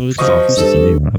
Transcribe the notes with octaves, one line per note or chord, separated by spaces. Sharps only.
F3 F#3 C5 D#5 C#6 D#6
G2 A4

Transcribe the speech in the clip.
veut plupart de ses idées. Voilà.